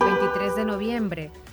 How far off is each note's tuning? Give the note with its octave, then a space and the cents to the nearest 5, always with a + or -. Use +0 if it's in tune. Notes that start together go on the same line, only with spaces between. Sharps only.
G4 +20 B4 +0 B5 +10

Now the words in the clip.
23 de noviembre.